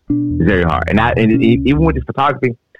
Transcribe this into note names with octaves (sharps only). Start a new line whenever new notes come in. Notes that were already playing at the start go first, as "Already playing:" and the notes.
B2 D4
E2
E2
E2
B2
B2
B2 C#4
C#2
C#2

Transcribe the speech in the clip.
very hard. And I and even with this photography,